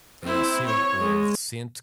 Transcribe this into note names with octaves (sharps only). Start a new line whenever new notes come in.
C4 E4
C#5
G#3